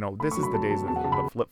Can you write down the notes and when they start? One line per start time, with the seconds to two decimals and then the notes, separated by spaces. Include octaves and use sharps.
0.20 A3 B5
0.31 C#6
0.37 F#3
0.43 B5
0.53 A3 A5
0.70 F#3 A5
0.88 E2 A5
0.96 F#5
1.04 C#3 A5
1.12 B5